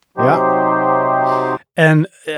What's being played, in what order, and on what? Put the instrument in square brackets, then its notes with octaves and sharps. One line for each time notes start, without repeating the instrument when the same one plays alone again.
[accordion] C3 F#3 D#4 G4 C5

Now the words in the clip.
Ja, En